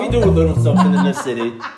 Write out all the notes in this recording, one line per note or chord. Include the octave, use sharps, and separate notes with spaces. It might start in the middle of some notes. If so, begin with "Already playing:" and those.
A#1
E2
A#2
F#3